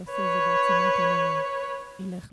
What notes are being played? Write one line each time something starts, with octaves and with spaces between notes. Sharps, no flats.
B4 C#5